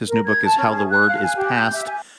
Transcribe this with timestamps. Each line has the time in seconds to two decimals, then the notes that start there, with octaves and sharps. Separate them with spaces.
0.07 A#4
0.25 G#6
0.44 A5
0.56 C#4
0.70 G#4
0.88 F#6
1.08 F5
1.22 G#5
1.37 G4
1.54 G6
1.74 E5
1.87 G#5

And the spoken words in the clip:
His new book is How the Word is Passed.